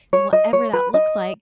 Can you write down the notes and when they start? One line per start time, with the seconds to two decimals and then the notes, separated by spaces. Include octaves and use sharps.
0.13 C#5
0.33 D#5
0.53 C#5
0.73 B4
0.94 D#5